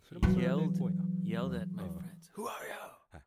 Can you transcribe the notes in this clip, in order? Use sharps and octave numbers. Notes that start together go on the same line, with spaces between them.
E3 F#3